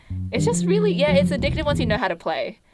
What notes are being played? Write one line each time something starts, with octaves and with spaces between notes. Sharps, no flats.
F#2
G2 D#3
F3
F#1 E2 F3 F#3
E1 C2
G1 E2